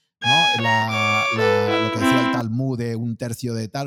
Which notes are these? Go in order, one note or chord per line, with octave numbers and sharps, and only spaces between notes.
G#5
C#5 A#5
C#5 D6
A4 B4
E4
C4 E4